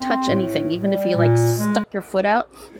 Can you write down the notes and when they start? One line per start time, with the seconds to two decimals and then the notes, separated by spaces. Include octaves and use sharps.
0.01 C4
0.29 A2
0.82 G3
1.15 A#2
1.58 G#3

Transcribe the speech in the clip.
touch anything, even if you like stuck your foot out.